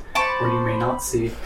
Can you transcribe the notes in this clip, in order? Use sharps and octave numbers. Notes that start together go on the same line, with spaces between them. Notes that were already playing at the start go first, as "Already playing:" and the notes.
C5 A5 B5 C#6 D6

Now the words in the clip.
or you may not see,